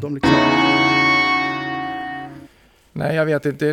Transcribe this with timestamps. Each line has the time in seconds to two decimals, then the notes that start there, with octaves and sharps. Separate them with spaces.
0.24 E2 C#3 C#4 D#4 E4 F#4 C#6